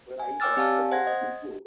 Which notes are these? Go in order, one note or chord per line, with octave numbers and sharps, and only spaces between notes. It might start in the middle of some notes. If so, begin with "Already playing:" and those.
G#5
C#5 G5 D6 E6 F6 A6
C4 G4 D5 F5 G#5 A5
C5 F#5 G#6 A#6
D#5